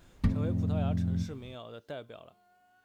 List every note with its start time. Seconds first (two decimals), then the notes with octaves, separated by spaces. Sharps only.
0.24 F2 A2